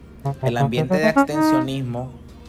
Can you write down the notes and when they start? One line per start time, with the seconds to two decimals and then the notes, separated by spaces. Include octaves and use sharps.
0.25 C#3
0.43 C3
0.60 C#3
0.77 D#3
0.91 F#3
1.03 A3
1.17 C#4
1.29 D#4